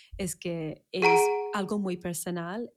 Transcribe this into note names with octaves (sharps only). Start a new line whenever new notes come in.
G#4 F#5 A#5 D7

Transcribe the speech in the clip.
es que es algo muy personal.